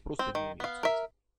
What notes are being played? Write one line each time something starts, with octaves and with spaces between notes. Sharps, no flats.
C4
D#3
B3 F5
A#4 E5